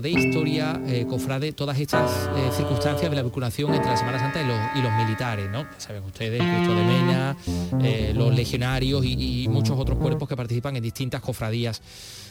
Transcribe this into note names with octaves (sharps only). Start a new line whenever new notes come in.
F2 C3 C#7 E7
F#2 B2 D3
A1 F#2 G3 C#4 D4 D#5 A5
F3
F2
C3
D2
C3
C#2
F#1
F#2
C2
A2
A#1
D#3